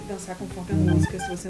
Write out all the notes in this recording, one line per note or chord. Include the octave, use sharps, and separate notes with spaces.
F#2 D#3
G5
A5
G5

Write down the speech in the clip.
dançar conforme a música se você